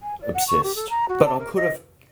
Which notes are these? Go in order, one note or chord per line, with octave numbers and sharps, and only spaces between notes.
G#5
D5
F#5
C#6
G4
A4
A#5
F#4
A5
A#4
D#5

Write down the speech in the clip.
obsessed. But I could have,